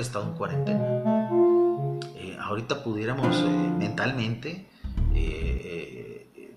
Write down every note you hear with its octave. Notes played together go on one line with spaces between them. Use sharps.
E3
C#3
G#3
B2
A3
F4
C#3
D3 E3 F3 C4 D4 F4
C2
D1
D#3
B1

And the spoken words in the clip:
estado en cuarentena. Eh, ahorita pudiéramos eh, mentalmente, eh,